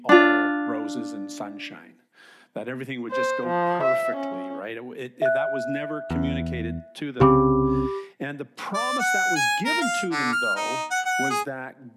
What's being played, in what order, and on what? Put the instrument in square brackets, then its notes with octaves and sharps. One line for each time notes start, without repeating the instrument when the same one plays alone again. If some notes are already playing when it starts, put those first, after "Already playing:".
[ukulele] D4 F4
[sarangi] C5
F3
E5
C#4
[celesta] E5 F#6
[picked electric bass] E2
[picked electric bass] C2 C#3 C4 [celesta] G4 B5 D6
[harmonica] D5
F#5
G#5
A#4
F5
D3
F6
D#4
F#5
F#5
G#4